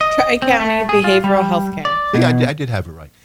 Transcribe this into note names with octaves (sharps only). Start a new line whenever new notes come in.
D#5
C4
A3
G#4
F4
G3
D5
B2